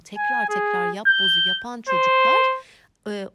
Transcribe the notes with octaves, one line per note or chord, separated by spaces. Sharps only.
G#5
G#4
G6
C5